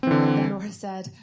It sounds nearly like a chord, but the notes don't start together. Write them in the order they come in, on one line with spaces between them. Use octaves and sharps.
C4 E3 D3